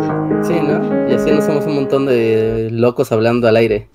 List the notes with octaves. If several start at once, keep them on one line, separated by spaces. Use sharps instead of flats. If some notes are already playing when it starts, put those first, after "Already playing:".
Already playing: D#3
G#1
G#3
D#3
G#3
C#4
G#3
G#3